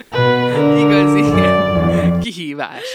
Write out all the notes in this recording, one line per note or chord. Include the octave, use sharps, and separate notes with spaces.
B2 B4
D3 A#4
F#2 D5
F2